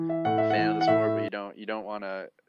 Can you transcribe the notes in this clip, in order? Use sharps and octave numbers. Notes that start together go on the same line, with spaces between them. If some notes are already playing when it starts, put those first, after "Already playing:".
Already playing: E3
E5
A2 F#5
E5
F#5
E3
F#5
A2 E5